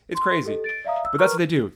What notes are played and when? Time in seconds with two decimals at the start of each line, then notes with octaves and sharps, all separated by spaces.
0.15 C6
0.43 G4 A4 D#5
0.64 A6 D7
0.84 D5 E5 F5 A#5 D#6
1.05 E6
1.18 A#4 B4 A#5 C#6 F6